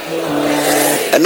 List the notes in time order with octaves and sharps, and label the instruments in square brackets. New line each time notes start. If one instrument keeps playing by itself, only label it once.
[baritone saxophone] E3
[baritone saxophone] D3 [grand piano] D4
[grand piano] E4
D4
[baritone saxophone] D3 [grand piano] E4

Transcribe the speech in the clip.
And